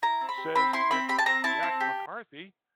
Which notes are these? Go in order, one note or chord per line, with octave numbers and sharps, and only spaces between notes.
E4 A#5
C4
B5
G4
C4 B5
E4 C6
C4 B5
G4 B5
A5
C4 A#5
E4 A5
C4
G4